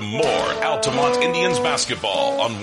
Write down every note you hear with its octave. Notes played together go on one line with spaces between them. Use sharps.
A3
A3
B3
B3
C#4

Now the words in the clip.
more Altamont Indians basketball on